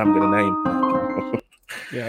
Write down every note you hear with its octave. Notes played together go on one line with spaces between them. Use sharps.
D#4
D#6
C4
C6
C4
C7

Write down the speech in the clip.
I'm going to name. Yeah,